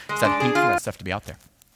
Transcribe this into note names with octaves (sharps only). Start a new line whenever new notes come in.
G#3
D4
G#4
F4